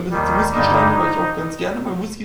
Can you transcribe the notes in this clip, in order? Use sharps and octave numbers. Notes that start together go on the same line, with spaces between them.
D#2 D#3 G3
G2 D3 G3 D#4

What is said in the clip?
besitze Whiskysteine, weil ich auch ganz gerne mal Whisky